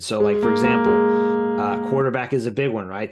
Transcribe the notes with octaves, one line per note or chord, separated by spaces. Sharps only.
G#3
A#3
A#3
G#3